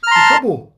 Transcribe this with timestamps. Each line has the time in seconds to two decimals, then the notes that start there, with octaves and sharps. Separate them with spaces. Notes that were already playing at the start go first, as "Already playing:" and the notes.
0.03 F6
0.07 A#5
0.11 C6
0.15 A5